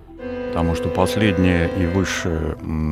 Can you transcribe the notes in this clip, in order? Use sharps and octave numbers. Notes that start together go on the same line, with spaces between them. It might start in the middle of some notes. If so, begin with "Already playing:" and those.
F2 B3 B4 C5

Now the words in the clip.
потому что последняя и высшая